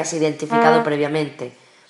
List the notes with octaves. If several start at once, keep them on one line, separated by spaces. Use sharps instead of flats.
A#3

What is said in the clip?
has identificado previamente,